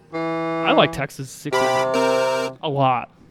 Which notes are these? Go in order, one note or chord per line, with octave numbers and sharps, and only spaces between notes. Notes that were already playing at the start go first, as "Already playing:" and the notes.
E3
C3 G4 B5
C4 A#4